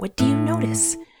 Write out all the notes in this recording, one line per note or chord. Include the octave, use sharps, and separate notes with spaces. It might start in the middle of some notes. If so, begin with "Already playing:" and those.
A2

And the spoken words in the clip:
What do you notice?